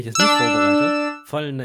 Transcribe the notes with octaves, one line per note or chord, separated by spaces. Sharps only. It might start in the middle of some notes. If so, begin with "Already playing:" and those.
D4 E6